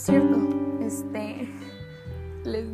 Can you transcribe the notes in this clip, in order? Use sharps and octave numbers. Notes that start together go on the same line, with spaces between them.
G3 C#4 D4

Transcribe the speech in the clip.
cierto, este. Les